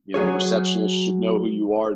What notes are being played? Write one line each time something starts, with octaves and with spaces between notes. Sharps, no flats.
F#3 G#4 C#5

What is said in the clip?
You know the receptionist should know who you are.